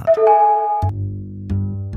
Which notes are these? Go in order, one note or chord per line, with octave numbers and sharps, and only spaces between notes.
E5
A4
G#5